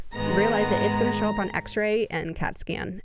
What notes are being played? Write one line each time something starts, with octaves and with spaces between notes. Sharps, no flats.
G#2 D#3 G#3 B3 A#5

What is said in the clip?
realize that it's going to show up on x ray and CAT scan.